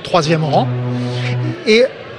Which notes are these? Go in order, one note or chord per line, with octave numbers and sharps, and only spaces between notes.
C3
B2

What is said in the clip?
troisième rang. Et